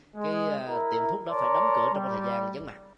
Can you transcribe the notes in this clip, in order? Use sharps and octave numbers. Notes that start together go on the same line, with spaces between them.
G#3
E4 A#4
A#4 C#5 D5 A5 A#5 C6
G3